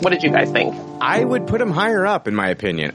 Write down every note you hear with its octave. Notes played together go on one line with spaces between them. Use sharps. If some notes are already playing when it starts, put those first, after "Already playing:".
Already playing: D3
D3 G3 D4 F4
D3 G3 D4 F4